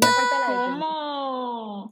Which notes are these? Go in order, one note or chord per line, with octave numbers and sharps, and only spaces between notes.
B4